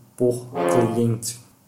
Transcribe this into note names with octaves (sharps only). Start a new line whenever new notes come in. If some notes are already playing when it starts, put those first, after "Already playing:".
F2 C#3 F3